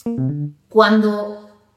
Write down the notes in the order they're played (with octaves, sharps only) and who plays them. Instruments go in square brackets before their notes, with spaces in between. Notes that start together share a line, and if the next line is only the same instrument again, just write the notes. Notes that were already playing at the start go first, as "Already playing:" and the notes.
[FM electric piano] A#3
C3
D3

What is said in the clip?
cuando,